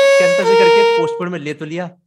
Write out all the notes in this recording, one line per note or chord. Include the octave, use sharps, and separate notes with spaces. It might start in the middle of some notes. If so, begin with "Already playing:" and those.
Already playing: C#5
A#4